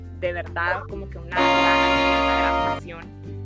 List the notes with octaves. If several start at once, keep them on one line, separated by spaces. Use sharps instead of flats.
A#3 C#4 F4 A#4 D#5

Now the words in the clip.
de verdad como que una gran alegría, una gran pasión